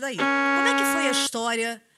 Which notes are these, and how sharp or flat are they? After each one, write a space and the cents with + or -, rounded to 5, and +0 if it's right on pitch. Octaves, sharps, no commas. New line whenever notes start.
C#4 +0 A#4 +30